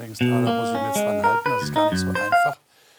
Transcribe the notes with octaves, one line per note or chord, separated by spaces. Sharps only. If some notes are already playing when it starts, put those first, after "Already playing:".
B2
A#3
C#4
G#3
A#4
B4
D2
D#4
F#2
C5
F5